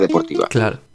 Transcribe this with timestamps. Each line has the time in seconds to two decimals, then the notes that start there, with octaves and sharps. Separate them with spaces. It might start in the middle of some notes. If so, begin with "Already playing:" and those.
0.09 D#4
0.14 E4
0.35 F4
0.55 F4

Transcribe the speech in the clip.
deportiva. Claro.